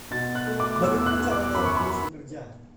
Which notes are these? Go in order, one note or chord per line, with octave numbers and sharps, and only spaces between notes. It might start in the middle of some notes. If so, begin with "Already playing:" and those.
B2 A6
F#6
A3
D6
D6
E2 E6
F#6
E2
D6
F#2 B5
C#6
B5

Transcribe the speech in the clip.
Bagaimana caranya Roh Kudus bekerja?